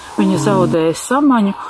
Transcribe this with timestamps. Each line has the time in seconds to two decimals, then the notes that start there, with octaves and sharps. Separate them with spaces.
0.18 D#4
0.35 C#3
0.52 A#3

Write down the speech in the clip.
viņa zaudēja samaņu